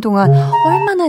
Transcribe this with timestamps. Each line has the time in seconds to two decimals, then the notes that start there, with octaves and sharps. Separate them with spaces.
0.25 C#3
0.52 A#5
0.71 A5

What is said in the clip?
동안 얼마나